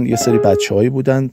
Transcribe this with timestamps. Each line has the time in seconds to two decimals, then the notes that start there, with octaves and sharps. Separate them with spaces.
0.12 F5
0.21 E5
0.29 G#4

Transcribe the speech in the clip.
یه سری بچه هایی بودن